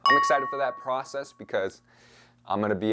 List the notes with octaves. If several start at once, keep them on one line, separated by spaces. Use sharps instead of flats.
C#6 A#6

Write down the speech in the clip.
I'm excited for that process because I'm going to be